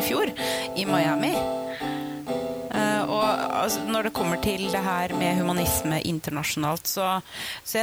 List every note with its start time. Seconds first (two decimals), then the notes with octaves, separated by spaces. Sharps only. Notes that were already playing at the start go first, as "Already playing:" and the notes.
Already playing: A2 E3 A#3 D4
0.38 C3 E3 A3
0.85 D2 D3 A3 E4
1.33 C3 E3 A3 C4 G4
1.80 D3 G3 C4
2.27 E2 C3 E3 G3
2.74 D2 C3 G3
3.21 C3 F3 A3 C4 G4
3.69 A2 G3 D4 G4
4.16 C3 F3 C4 E4 G4
4.63 F2 E3 A3
5.10 D2 C3 F3 A3
5.57 A#2 F3 A3 C4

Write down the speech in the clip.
i fjor, i Miami. Eh, og altså, når det kommer til det her med humanisme internasjonalt, så, så